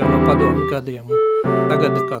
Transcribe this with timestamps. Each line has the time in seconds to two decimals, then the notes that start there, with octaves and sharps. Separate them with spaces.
0.01 E2 D3 G3 C4 E4 G4
0.19 G4
0.37 F#4
0.54 G4
1.08 A4
1.44 C3 F#3 A3 G4